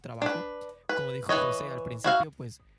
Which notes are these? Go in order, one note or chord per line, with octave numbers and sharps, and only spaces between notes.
D4 B4
B4
E3 B4 C#5 D#5
E4 F#4 F5